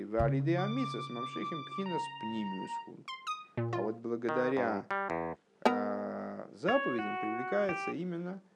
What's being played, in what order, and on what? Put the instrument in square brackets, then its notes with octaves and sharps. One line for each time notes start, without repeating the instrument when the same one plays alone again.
[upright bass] C#3
[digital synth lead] D6
A#5
[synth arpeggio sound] C6
D#6
A#2
F4
[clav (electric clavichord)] D#3
G2
G3
E2
[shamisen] B3 A#4 A#5
[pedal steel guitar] C#5
F#4
G4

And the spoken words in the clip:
Валиде амица с мамшихим пхинас пнимиус А вот благодаря э, заповедям привлекается именно